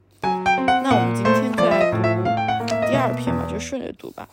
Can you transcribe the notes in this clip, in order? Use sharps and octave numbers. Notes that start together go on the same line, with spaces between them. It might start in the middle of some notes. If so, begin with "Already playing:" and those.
F#3 G#5
G5
C4
F#5
A#2 F#5
A3 C5
F3 D5
E5
D#5
A2
E5
A2 F5
G5
F#5
A#3
E5
D#5
B2 E5
E2